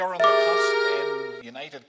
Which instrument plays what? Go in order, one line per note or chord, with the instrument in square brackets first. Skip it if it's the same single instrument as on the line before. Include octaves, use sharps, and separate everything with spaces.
[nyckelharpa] G4 G#4 [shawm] A#4 [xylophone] E5 D6